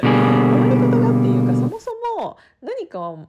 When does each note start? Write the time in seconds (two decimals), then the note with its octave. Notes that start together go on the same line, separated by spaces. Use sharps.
0.03 B2 D3 G3 A#3 G#4